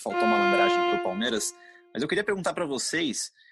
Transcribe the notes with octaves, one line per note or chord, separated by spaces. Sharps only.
F4